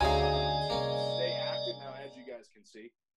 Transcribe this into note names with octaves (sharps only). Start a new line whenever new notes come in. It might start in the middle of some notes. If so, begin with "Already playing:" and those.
D2 C#3 F#3 D#4 G#4 D5 D#5 G#5
C3 G3 A#3 C#4